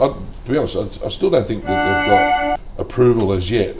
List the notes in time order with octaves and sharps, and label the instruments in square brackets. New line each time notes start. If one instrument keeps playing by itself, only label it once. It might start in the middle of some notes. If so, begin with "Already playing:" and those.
[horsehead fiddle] D4 F#5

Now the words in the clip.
I, to be honest, I, I, still don't think that they've got approval as yet.